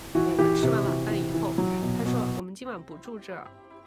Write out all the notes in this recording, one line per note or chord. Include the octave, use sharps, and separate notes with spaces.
E3 F#4
E3 G4
C3 G4
E3
E3
E3
F#3
B2
B2